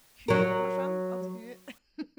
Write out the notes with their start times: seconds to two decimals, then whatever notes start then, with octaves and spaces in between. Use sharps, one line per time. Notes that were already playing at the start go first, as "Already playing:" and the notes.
0.28 F#3 A#4